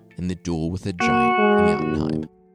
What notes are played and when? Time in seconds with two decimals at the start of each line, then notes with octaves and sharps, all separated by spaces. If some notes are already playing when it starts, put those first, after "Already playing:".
1.00 A#3 F#4
1.38 G#3
1.78 D#2